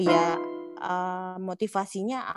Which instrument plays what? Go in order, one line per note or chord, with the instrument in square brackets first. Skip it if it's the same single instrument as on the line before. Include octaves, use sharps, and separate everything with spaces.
[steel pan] D#4 F4 B4 E5 F5 C6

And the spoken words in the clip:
ya uh, motivasinya